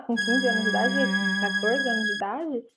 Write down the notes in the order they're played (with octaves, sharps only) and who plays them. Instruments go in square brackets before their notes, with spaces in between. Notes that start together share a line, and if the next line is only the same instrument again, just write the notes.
[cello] G3 [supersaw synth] G#6